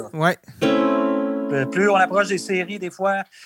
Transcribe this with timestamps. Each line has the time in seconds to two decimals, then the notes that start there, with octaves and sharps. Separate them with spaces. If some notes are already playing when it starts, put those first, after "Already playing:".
0.62 A3 C4 C#4 E4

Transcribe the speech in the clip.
Ouais. Plus on approche des séries, des fois,